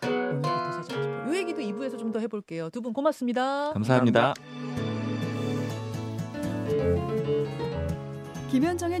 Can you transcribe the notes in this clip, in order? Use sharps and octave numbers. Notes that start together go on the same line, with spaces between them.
F#3 G#3 B3 D#4
E3 F4
C#3 A#3
D3 G#3 B3 A5 D6
D4
D4
D3
F2
F4
A3
D3
D#3
A#4
E2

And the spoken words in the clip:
오늘부터 사전 투표. 이 얘기도 2부에서 좀더 해볼게요. 두분 고맙습니다. 감사합니다. 김현정의